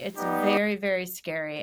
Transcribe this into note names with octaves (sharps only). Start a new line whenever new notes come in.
G3 B3 D#4 G4 D5